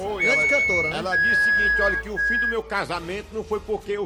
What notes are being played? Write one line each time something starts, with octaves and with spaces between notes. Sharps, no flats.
C#7
G#6
G#6